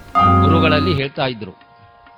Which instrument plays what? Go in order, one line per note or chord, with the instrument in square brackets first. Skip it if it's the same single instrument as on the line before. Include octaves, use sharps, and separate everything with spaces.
[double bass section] F#2 G#3 [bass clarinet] C4 [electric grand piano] F5 G5 [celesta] D#6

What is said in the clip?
ಗುರುಗಳಲ್ಲಿ ಹೇಳ್ತಾ ಇದ್ರು,